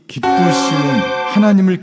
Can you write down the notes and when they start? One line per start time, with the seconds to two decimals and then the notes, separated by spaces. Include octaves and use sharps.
0.23 C#4 F#4 C5 A5 D6 G6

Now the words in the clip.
기쁘시는 하나님을